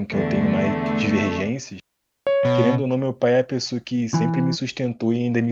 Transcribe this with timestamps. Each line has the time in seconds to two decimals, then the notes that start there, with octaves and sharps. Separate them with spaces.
0.12 E2 D3 A3
2.27 C#5
2.45 B2
4.14 E3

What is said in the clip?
eu tenho mais divergências, querendo ou não, meu pai é a pessoa que sempre me sustentou e ainda me